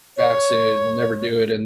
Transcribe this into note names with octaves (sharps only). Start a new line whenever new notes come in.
C#5